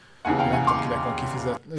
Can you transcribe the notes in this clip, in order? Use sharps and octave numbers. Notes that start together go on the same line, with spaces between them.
E1 D#2 C#3 E3 F#5 G#5
F5 G5
F#5 G#5
C6 D6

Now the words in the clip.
Nem tudom, kinek van, kifizet,